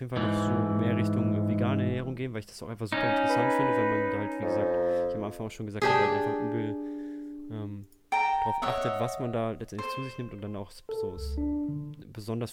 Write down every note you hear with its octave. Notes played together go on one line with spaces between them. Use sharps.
G#2 E3
C#4 D#4
B4
F2
D4 G4 G#4
G5 A5 A#5
C#5 D#5 E5 F#5
C5
A4
C#2
D4
D3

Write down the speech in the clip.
jeden Fall noch so mehr Richtung äh, vegane Ernährung gehen, weil ich das auch einfach super interessant finde, weil man da halt, wie gesagt, ich am Anfang auch schon gesagt habe, halt einfach übel ähm, drauf achtet, was man da letztendlich zu sich nimmt und dann auch so besonders